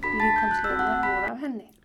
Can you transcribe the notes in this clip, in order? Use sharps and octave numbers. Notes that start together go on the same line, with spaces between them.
D4 F#4 A4 B5 B6
A5 A6
G6
F#6
E6
C4 F#4 A4
F#5 F#6
B5 B6